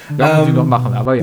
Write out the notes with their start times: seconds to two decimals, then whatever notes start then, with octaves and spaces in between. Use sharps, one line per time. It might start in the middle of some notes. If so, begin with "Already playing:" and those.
0.09 D3
0.38 C3
0.68 B2